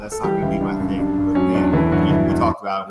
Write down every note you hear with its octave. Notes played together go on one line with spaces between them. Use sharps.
A4
E3 G3 G4
C#2 E3 E4
G3 D4
F#2
G3 D4
G2
F#3 C#4
E2 D4
E3 A3 E4
G2 F#3 F#4
E3 E4
E2